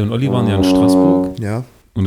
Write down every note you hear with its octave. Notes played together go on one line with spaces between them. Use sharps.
G2
F#2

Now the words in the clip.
und Olli waren ja in Straßburg ja, und